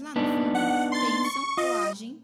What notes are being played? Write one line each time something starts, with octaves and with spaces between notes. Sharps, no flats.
B3 D4 D#4
F#5
C6 A6
C#6
F4 D#5